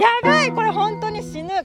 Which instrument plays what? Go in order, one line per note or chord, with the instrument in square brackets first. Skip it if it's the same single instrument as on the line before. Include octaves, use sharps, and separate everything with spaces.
[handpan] E3 [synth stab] B3 F4 B4 [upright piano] A#5 C7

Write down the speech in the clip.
これ本当に死ぬ。